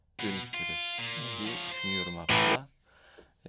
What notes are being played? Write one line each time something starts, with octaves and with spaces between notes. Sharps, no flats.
B2
F4
A#2
F3 C#5
C5
A2 E3 G#4 F#5